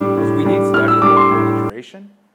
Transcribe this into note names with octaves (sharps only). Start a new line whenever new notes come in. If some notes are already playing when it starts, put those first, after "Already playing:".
Already playing: A2 G3 D4
A2
G3 D4
A2 F6
E6
G3 D4 D6
C6
A2